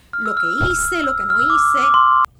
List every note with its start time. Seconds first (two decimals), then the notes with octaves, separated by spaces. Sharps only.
0.13 F6
0.26 E6
0.37 F6
0.58 F6
1.04 E6
1.30 F6
1.39 E6
1.50 D6
1.84 D6
1.94 C6